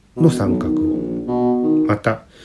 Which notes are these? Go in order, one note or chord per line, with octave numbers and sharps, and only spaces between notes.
B2
E1
B1
D#3
A#1
B2
D#3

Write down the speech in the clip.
の参画を。また